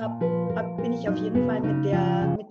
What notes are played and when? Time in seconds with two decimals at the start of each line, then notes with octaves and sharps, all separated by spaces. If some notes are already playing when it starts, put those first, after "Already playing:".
Already playing: A#2
0.21 F3 B4
0.49 F3 A#4
0.78 A#2 A#4
1.07 F#3 D#4
1.35 C#3 B3
1.63 C#3 D#4
1.92 F3 F4
2.21 C#3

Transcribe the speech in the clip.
habe, hab, bin ich auf jeden Fall mit der, mit